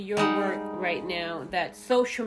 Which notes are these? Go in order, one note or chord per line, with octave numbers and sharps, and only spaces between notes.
G3 G#3 D#4 F#5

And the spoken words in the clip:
your work right now that social